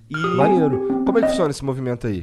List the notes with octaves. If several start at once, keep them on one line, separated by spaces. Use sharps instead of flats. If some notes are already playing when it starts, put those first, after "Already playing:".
F6
G4 D#6
C4 G#5
C4
G4
C4
C4
C4 D#5